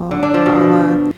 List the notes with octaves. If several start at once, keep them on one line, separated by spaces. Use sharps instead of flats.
D3
D4
F3
B2